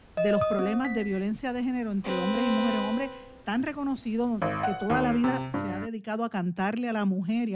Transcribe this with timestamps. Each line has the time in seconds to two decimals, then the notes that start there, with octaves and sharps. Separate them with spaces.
0.17 D#5
0.41 D#6
0.59 C4
0.85 B6
2.05 C4 B4
4.42 G#1
4.63 F#5
4.90 D#2
5.24 C3
5.54 G2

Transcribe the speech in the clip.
de los problemas de violencia de género entre hombres y mujeres, un hombre tan reconocido que toda la vida se ha dedicado a cantarle a la mujer y